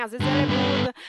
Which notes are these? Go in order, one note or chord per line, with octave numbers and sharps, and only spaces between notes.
G2 D3
G2 B3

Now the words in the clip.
Às vezes ela é muda,